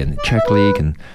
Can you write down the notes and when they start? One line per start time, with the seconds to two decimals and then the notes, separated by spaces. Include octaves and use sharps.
0.18 D5
0.27 G#5
0.36 E5
0.46 B4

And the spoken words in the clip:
in the Czech league, and